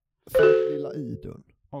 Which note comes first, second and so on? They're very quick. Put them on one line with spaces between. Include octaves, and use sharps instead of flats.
C5 A4 F#4